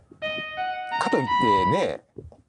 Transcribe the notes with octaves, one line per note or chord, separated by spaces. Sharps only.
D#5
F#5
A#5
B5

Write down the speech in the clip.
かといってね、